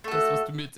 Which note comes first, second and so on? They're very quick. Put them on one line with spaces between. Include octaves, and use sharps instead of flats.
A3 A4 F#4